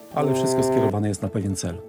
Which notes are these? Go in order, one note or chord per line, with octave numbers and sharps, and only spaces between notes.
C3